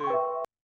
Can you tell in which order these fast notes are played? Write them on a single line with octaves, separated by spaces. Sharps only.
C6 C#6 G5 B4 E5